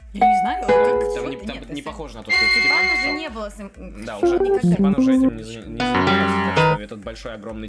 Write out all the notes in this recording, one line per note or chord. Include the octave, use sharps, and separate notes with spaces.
F#5
G#4 B4
F#4 C7
F4
G4
F3
G3
C4
B3
F#2
G3
D#3 B4 A#5